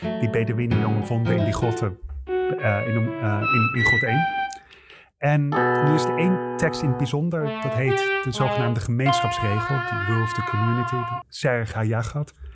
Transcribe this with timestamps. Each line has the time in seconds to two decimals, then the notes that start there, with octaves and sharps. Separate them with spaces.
0.02 F#3 A3
0.71 G#2 C#3 F#3 A#3 C#4 G#4
1.02 G3
1.25 D#3 F3 G3 C#4
1.38 D#4 E4
1.61 F4 F#4 A4
2.28 F#4
2.61 C#5
3.05 E4
3.44 E6
3.77 B6
4.09 G5
5.52 B2 G#4 A4
7.41 A3
7.86 G4
8.34 G#3
9.06 F4 F5 C6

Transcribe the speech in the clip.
die Bedouinenjongen vonden in die grotten uh, in, uh, in, in God 1. En nu is er één tekst in het bijzonder, dat heet de zogenaamde gemeenschapsregel, de Rule of the Community, de Serg Hayagat